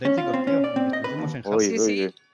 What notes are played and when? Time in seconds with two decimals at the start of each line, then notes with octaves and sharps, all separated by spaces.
0.05 C#4
0.18 F4
0.34 C4
0.47 C#4
0.64 D5
0.76 C4
0.93 D#5
1.04 B4
1.19 D#2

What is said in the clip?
tétricos, tío. Ni que estuviésemos en Oye, Sí, sí.